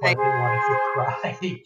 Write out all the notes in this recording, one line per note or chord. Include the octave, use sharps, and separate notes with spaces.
G#4 C5